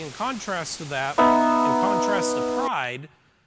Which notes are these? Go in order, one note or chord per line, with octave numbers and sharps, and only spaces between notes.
B3 D#4 E5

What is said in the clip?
In contrast to that, in contrast to pride,